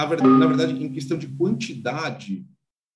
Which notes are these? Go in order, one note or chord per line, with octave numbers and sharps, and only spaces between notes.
C4 G4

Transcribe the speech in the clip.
na verdade, em questão de quantidade